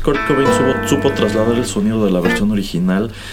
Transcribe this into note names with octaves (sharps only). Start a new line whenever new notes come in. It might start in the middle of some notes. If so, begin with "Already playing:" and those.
A3 E4
G2 A#3 B4
F3 A#3 C#4 D4